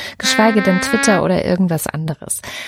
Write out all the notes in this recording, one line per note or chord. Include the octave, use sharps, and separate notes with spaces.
C4
C4
C#4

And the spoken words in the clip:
Geschweige denn Twitter oder irgendwas anderes.